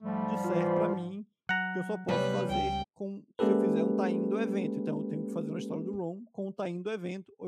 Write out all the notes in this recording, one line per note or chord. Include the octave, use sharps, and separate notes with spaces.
G#2 F3 G3 A3
E3 F4 C5
F#3 F#5 A#5
C3 F#3 G3 A3 B3 C#4 B4
C#2 G5
G#3 A#3 C#4 G4 A4 B4